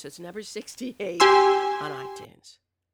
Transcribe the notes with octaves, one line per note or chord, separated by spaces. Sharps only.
G4 G#5 C6 E6